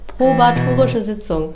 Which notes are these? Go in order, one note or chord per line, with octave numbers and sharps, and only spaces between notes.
E3
B2